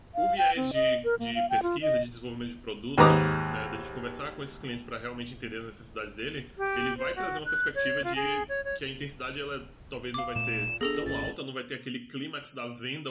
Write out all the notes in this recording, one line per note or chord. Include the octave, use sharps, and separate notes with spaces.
F5
G5
C4
D#5
A#4
A#3
F5
G5
F4
D#5
D#2 G#2 B4 A#5 D6 D#6
G4
C5
F#4
F#6
C#5
F4
G#4
C#5
C#5
F5 D6
A#2 A3 E7
B3 D4 G#4 A4 A#6 F7
G#1 C#4 A6